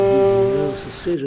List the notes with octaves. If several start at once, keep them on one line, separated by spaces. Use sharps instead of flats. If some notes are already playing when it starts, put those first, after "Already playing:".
Already playing: G3